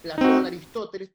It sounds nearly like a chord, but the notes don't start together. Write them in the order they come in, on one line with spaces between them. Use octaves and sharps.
D#4 C4 F#4